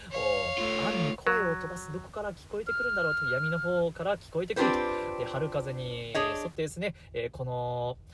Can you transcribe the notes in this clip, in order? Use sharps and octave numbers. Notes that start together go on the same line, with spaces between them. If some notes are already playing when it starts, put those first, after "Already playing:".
C#5 F5
A3 F4
F#3
F6
C4 D4 F4 G4 B4 C5
D4 G#4 C#5 D#5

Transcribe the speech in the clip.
お暗に声を飛ばす、どこから聞こえてくるんだろうと、闇の方から聞こえてくると。で、春風に沿ってですね、えー、この